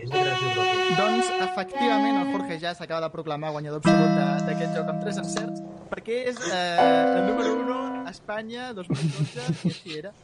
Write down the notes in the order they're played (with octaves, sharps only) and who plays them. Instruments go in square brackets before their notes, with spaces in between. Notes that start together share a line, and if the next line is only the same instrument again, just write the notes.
[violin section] F#4
C#4
[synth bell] E3 G3 E4 D#5 F5
[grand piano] C4 B4 D5 F5 F#5